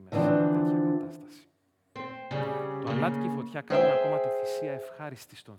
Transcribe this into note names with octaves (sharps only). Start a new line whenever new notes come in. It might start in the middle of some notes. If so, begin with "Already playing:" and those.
D3 E3 F3 C4 D4
C4
C#3 G3
C#3 A#3
G#4 C5 E5 G5